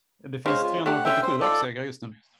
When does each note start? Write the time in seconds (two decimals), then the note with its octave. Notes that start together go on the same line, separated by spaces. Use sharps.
0.46 C#3 G#3 C5 C#5 F5
0.62 F4
0.86 A3 D4 G4 F#5
1.05 D3 C#4 E4 E5 G5
1.23 C5
1.41 D#4 F4 A4 D5